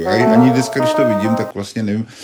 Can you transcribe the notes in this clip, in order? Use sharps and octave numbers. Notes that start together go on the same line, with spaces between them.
F#3
A3
A#3
D#4
D#4
D#4
C4